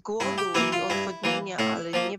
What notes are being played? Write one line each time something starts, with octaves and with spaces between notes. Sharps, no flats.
G2 E4
G4
E3 A#3 E4
F4
G2 E4
E3 A#3
A2 E4
F3 A#3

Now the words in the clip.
głodu i odwodnienia, ale nie